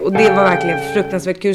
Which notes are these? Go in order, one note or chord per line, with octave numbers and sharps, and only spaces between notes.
C#3 G3 G#4 A4 F5 G5 G#5